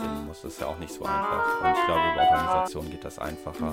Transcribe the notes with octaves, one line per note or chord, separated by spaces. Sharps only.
G3
G#3
A#4
F#4
F4
E4
F#5
C4
F#3